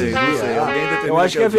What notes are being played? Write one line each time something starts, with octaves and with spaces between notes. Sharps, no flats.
C4 C5
A#4
G4
G#4
A4
C#4 G#4